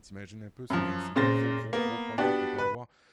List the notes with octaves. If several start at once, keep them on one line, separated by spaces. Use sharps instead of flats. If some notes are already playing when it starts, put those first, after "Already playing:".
F#2 F3
A#2 C#3 C5 A6 A#6
A#3 B3
B3 D4 F#4 G4
B4